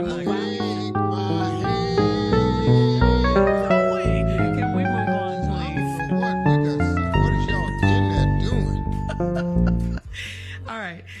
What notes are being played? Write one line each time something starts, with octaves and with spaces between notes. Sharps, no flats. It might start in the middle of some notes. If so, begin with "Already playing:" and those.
Already playing: F3
G#2 G4
G#2 F#4
G#2 G4
G4
E3
F#4
A#1 G4
G#2 G#4
B1 A4
B2
B1 A#4
C#5
G3
D#5
F#3 E5
A1
G#2 F5
F#5
F#3
G5
G#5
F#3 G5
D2
C#3 G#5
G#5
F#3
G#5
D3 A5
F2 F5
E5
G1 A#5
G1 A#5
G2 A5
G1
G1
G1
F3
A#1